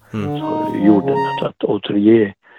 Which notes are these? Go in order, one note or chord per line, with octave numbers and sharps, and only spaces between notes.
D3
D#4
F3
C#3
A#5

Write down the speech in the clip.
Mm. Så jorden, att, att återge